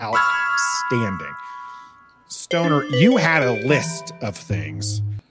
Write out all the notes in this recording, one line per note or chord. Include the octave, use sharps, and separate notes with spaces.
B5 C#6 E6 F6 G#6
C5
D4
B4
C#5
G4
D7
E3
G#2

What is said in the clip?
outstanding. Stoner, you had a list of things